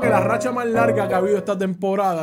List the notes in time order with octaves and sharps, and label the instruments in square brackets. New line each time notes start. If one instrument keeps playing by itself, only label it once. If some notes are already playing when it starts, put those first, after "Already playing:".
[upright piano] A#2 G3 C4 C#5 D#5
A#2 G3 C4 C#5 D#5
B4 C#5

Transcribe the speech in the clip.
que la racha más larga que ha habido esta temporada